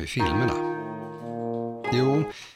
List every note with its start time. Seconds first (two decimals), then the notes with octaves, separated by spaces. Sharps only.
0.19 D#3 F4
0.76 A2
1.20 A#2
1.84 G#2 G#4 G#5